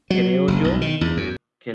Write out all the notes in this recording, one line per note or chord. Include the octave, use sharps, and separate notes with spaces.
F#3
F#1
B1
D#3
E2
F#2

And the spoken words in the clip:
creo yo que